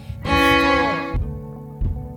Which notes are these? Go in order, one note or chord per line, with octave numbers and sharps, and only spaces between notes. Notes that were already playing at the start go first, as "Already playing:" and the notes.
E3 C#4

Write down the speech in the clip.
be full